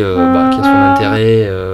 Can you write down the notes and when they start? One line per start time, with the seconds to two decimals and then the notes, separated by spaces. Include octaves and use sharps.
0.12 C4
0.58 C#4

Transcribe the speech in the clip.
euh, bah, qui, a son intérêt